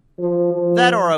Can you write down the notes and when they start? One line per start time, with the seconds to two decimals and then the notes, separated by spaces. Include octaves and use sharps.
0.18 F3
0.54 F3